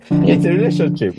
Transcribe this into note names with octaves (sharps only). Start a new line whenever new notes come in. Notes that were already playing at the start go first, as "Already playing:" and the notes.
D3 F3 D4